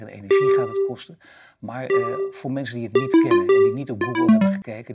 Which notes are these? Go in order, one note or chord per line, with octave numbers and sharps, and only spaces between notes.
G4
G4
G4
E4
F4
G4
F4
E4
A3
G3